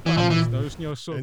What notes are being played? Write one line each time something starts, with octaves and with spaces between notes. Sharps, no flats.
E3
A#2 F3
E3